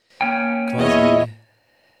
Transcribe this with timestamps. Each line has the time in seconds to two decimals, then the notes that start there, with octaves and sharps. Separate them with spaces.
0.21 A#3 C#4 G5
0.78 E2 E4 C#5 D#5